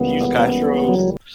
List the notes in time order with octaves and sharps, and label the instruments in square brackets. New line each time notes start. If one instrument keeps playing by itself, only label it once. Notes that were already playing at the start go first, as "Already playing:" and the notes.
Already playing: [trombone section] C#2 C#3 E3 G3 A#3 [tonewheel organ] B3
[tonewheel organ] F#3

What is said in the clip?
Houston Okay. Astros,